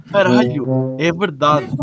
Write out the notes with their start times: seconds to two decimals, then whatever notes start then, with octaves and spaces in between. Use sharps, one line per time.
0.26 B2
0.66 C3